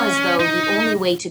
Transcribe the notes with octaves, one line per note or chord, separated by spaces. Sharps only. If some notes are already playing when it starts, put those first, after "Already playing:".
Already playing: C#4
D#4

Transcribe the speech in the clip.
as though the only way to